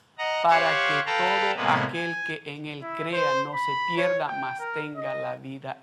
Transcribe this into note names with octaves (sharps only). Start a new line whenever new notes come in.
D#5 F#5 A#5
G4 C5 C#5 F5 F#5 C#6
A4 B4 F5 G5 A5 A#5
A2 C3 G#3 A#3 B3 B4
G#5
E4
C5
B5
C#5
G5
A#4
D#5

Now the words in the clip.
para que todo aquel que en él crea no se pierda, mas tenga la vida